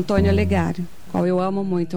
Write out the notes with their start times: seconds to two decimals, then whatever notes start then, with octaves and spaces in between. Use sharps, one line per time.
0.17 F2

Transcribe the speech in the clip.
Antônio Legário, qual eu amo muito.